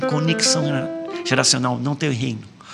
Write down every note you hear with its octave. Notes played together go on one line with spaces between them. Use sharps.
C4
B3
A3
C4
E4
G4
F4
F4
G4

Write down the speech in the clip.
conexão gera- geracional, não tem reino.